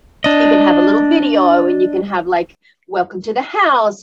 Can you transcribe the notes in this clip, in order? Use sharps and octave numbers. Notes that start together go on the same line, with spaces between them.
D4 D#5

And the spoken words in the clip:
you can have a little video, and you can have like welcome to the house,